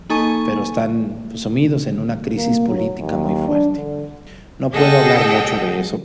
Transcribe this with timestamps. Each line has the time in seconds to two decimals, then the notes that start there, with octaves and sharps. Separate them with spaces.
0.09 A#3 D#4 A4 G#5 C#6 D#7
2.36 A#3
2.68 F#3
2.99 D#2
3.48 D4
3.77 D3
4.71 G#4 A4 D#5 F#5 G5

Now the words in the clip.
pero están sumidos en una crisis política muy fuerte. No puedo hablar mucho de eso